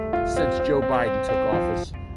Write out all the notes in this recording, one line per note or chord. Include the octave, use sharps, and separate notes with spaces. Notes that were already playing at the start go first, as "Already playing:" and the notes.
Already playing: A3
F4
C4
C4
C4
C4
C4
F3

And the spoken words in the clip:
since Joe Biden took office,